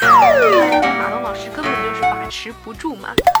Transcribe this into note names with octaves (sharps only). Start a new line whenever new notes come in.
A#2 F#3 A#3 A#4
D5
D#5
D5
F#5
G5
A2 G3 A#3 F#5
A2 F#3 A3
F#5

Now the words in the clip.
你看人家马东老师根本就是把持不住嘛，